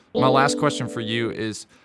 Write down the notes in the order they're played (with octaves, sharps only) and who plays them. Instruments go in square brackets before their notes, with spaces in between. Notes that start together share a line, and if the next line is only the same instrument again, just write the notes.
[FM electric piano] A3 B3 D4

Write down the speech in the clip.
My last question for you is